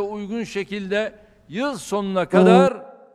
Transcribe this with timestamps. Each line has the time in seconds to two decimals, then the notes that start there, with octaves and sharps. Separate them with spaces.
2.33 F#3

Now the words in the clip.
uygun şekilde yıl sonuna kadar